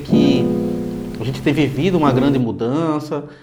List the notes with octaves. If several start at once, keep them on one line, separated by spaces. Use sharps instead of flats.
A#1 A#2 F3 G#3 B3
B2 A#3 F4 G#4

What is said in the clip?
que a gente tem vivido uma grande mudança,